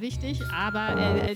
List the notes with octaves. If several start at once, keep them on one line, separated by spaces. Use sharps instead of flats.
D2 B2
F6
F#2 A#2 D3 G#3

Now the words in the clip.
wichtig. Aber äh, äh